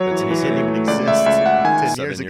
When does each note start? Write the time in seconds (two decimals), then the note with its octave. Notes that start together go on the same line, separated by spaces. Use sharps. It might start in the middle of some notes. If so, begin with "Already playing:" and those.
Already playing: F#3 C#5
0.11 E3
0.30 E3
0.50 A3
0.68 A3
0.87 C#2 D5
1.07 C#2 E5
1.26 C#2 E5
1.45 C#2 F#5
1.64 D#3 G#5